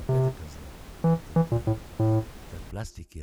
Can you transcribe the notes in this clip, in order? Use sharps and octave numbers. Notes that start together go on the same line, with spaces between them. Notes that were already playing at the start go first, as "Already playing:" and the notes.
C3
E3
E3
A#2
A2
A2